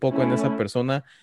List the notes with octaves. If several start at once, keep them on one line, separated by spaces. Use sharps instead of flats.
A3 C#4 E4